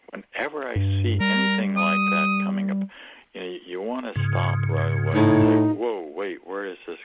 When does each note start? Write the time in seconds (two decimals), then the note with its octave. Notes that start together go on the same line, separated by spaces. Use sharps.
0.76 G2
1.21 G3 A#4
1.77 D#6
4.16 G#2 C#3
5.15 A2 D#4